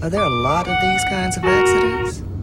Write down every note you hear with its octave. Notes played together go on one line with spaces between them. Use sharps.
D6
F#5
F#4 A#4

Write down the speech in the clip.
Are there a lot of these kinds of accidents?